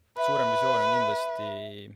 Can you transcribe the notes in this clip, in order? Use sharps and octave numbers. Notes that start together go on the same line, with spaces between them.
B4 E5